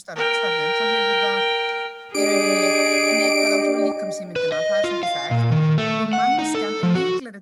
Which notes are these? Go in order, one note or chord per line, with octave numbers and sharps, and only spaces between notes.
A#4 G5
D4 G4 G#4 D#5 D7
B4
D#5
F4
F5
A#2
D#3
A3
F#5
D#4
A4
F3
F#4